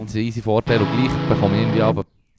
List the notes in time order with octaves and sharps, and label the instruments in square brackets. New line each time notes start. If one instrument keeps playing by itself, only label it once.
[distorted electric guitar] C#3 E3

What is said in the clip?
ein easy Vorteil und gleich bekomme ich irgendwie aber